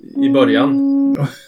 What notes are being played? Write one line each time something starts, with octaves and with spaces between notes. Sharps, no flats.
C#4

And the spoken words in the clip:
i början. Ja.